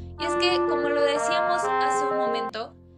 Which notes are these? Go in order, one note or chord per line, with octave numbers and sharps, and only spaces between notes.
D4 F4
F4
F4
D4 A#4
A#4
A#4
A#3 D#5
D#5
A#5
C4 G#4
G5
G#4
C4 D#5
A#4